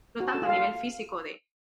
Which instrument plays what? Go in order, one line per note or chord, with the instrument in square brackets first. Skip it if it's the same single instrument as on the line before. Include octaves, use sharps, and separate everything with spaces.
[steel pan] F#4
A5
A4
F4
F5